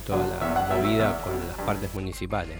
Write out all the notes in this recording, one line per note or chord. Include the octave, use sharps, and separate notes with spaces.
D3 F#3
E2 E5
F#5
B2 F#3 E5
E5
E2 E5
B2 F#3
G2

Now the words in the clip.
toda la movida con las partes municipales,